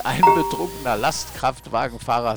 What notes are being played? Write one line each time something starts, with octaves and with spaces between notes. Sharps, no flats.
G4 A#5